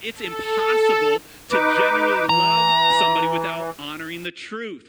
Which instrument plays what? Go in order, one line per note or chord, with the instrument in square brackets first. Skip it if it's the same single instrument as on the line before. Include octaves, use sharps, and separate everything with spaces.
[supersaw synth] A4
[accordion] D#4 B4 D6
[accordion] E3 [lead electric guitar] A#5